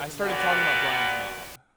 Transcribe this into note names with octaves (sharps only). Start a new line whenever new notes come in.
D#2 A#2 B3 F#4 D5